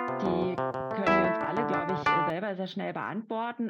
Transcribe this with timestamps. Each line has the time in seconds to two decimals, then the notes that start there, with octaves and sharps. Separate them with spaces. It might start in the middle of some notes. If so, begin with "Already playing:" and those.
Already playing: B3 F4 F5
0.08 C3
0.25 E2
0.42 C3
0.58 C3
0.74 C3
0.91 A3
1.07 E2 E4 E5
1.24 A3
1.41 D4
1.57 D3
1.74 D4
1.89 D3
2.06 D3 D4 D5